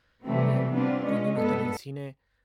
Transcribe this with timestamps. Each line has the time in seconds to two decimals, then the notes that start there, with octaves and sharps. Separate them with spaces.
0.23 C3 E3 F#3 G3 A3 C4
0.72 G3 B3 C4 D4 F4
1.03 G#3 C#4
1.38 G2 B3 A4